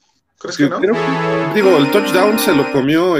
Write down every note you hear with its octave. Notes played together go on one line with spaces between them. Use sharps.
E3 E4 G#4 A4 C#5
C4 D4 A#4 D#7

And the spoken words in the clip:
¿Crees que no? Creo que digo, el touchdown se lo comió